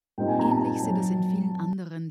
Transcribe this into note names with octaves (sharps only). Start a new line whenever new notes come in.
A#2 G3 C4 D#4 G5
G#5
A#5
A5
F#3